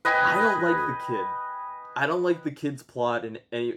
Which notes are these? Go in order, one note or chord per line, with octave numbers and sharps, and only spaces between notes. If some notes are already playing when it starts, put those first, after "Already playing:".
B4 D#5 G5 G#5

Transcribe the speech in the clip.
I don't like the kid. I don't like the kid's plot in any.